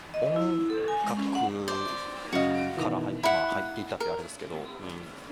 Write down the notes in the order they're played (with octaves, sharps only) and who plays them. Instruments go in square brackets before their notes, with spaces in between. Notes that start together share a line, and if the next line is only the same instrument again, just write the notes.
[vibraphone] D#5
E4
E4
A4
G#5
G#3
C#4
F#5
[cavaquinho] C5 D5
[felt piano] F#2 C#3 D#5 [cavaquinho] F#4 F5
[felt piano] B2 D#3 E3
[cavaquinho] E4 F#5 [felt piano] B5
[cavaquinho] A#4